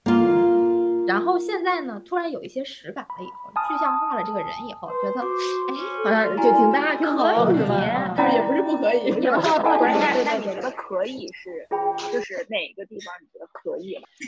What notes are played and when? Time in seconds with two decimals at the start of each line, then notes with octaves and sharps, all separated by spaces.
0.06 A#3 F4
3.10 B5
3.56 G#5 A5 B5 D#6 F6
4.88 B4 C5
5.22 F#4 D6
5.77 C#4
5.98 A4
6.22 F4 D5
6.37 E4 F#4 G#5 A#5
6.72 G4 A4 E5
6.89 E4 A4 D#5 G#5 B5
7.35 B2 D3 D#3 F#3 A#3 B3
7.55 D2 C3 C5 F5 A5
8.18 C#4 E4 D5 B5
9.64 E4 A4 D#5 F#5 G#5 A5
11.71 F4 G#4 C#5 G5 B5